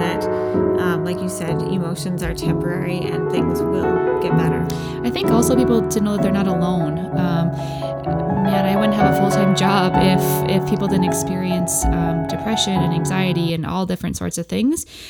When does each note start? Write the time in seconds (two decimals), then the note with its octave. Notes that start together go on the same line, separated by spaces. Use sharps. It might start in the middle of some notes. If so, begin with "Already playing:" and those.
Already playing: G#2 F#3 F#4 G#4 A4
0.23 F#4 A4
0.54 G#2 F#3 E4 G#4
1.48 D2 C#3 E3 F#4 A4
2.42 D2 C#3 E3 E4 G#4
2.65 E4
2.89 F#4
3.04 G#4
3.13 F#4
3.26 A4
3.36 E2 C#3 E3 E4 G#4
3.59 E4 G#4
3.83 F#4 A4
3.96 A4
4.07 G#4 B4
4.30 E2 C#3 E3 F#4 A4
5.24 E2 D3 F#3 E4 G#4
5.56 F#4
6.18 E2 D3 F#3 C#5 E5
6.49 D5 F#5
6.80 E5 G#5
7.11 C#2 C#3 E3 D5 F#5
7.35 E5 G#5
7.59 E5 G#5
7.82 C#5 E5
8.06 C#2 C#3 E3 D5 F#5
8.30 G#5
8.37 A5
8.45 E5 G#5
8.52 D5 F#5
8.76 C#5 E5
9.00 D2 C#3 F#3 D5 F#5
9.31 C#5 E5
9.63 F#5 A5
9.94 D2 C#3 F#3 F#5 A5
10.88 F#2 C#3 E3 G#5
10.98 A5
11.07 E5 G#5
11.50 E5 G#5
11.82 F#2 C#3 E3 F#5 A5
12.06 E5 G#5
12.29 E5 G#5
12.52 F#5 A5
12.75 D2 C#3 F#3 G#5 B5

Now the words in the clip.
that, um, like you said, emotions are temporary and things will get better. I think also people to know that they're not alone. Um, man, I wouldn't have a full time job if if people didn't experience um, depression and anxiety and all different sorts of things.